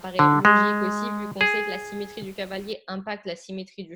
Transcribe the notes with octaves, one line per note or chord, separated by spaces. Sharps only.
D3
G#3
G#4